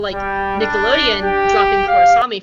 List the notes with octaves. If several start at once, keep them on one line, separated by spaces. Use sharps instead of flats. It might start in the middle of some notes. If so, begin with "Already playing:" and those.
G3
D4
G4
F5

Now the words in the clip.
like Nickelodeon dropping Korrasami